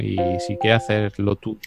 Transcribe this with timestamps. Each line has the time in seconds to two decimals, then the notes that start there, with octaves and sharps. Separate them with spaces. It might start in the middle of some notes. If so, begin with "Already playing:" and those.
0.18 F4 C5 F5
0.61 G5